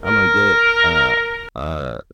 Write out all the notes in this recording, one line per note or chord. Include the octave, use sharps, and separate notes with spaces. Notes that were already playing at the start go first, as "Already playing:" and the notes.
A#4